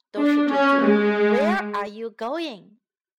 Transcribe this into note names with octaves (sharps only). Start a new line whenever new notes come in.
D4
C#4
G#3